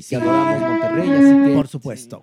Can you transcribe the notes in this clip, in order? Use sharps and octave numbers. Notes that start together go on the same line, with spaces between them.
E4
E4
C#4